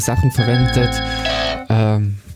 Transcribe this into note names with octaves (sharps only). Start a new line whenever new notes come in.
A5
C4 F#5 G#6
A1
D5 E5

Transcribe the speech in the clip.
Sachen verwendet. Ähm,